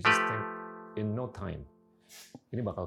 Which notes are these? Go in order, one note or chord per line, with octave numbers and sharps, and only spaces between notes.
F3 A3 G4 B4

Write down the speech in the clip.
just think in no time ini bakal